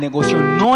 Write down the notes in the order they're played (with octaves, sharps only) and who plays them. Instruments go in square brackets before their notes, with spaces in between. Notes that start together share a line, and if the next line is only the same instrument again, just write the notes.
[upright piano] B2 G3 B3 F4 G#4 [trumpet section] G4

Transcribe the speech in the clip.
negocio no